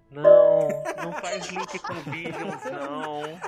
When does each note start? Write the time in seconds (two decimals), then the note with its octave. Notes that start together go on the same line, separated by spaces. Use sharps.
0.24 F#4 D5 D#5